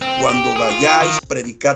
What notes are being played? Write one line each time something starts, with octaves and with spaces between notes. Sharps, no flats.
C4
G4
G#4
F4
D#3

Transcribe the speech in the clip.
cuando vayáis, predicad